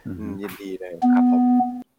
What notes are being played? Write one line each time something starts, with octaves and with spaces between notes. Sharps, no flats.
B3